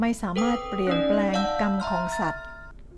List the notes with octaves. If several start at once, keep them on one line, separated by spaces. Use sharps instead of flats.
A4 B4 G5 D#6
C#4 D#4 D5
D5 F5 F#5 A5 E6 G6
E5 A#5 C6 F6
F6 A6